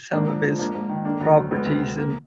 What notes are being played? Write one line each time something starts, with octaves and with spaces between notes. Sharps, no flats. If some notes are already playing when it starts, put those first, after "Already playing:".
G#2 A#3 D4
F3
F3
G#2 A#3 D4
G#2
D#3
D3 A#3 D4
D2
F#3
D2 G#3 B3
D2
D2
A#3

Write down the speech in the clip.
some of his properties and